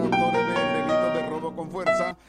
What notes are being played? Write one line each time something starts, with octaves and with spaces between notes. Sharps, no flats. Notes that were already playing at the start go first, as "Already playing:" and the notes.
Already playing: B1 B2 A#3 E4 G4
G5
A#4
C#5
D#5
E5